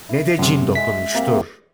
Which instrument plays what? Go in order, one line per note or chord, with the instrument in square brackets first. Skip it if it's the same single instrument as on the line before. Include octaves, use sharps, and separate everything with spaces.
[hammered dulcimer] E4
[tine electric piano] F#2 C3
[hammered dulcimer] G#3 E5 F#5 [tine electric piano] B6
[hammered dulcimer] C3 A#3 C4